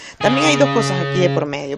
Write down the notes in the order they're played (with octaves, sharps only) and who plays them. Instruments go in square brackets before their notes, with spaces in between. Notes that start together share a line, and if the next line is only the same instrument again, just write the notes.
[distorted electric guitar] C#3 G#4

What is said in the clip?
también hay dos cosas aquí de por medio.